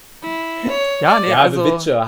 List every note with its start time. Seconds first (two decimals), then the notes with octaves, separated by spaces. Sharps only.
0.23 E4
0.70 C#5
1.06 D5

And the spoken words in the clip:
Ja, nee, ja, also Witcher.